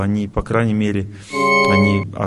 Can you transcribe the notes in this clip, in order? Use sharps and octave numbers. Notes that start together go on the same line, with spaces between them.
C#3 G3 C6 C#7